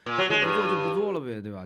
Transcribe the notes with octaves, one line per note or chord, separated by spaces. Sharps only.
A#2
F#3
G#3
G2